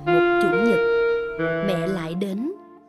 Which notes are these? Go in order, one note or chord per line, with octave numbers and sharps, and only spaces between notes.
F4
A#4
E3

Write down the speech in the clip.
một chủ nhật. Mẹ lại đến.